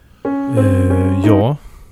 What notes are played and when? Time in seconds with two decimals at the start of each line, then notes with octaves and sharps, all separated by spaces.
0.25 C#4
0.57 C4
0.90 C#4
1.24 D#4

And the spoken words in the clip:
Eh, ja,